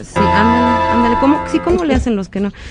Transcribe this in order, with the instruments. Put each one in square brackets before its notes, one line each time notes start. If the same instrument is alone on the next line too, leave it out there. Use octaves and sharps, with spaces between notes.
[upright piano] F2 [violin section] E4 A5 [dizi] B5